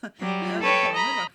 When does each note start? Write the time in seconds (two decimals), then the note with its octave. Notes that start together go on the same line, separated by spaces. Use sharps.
0.19 F#3 G3
0.60 A4 B4 C#5 G5
0.92 D#5 A#5 B5